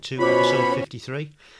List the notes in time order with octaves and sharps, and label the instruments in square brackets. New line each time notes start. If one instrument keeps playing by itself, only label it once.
[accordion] B2 B5 [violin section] C#4 C#5 [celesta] F4 C5 D6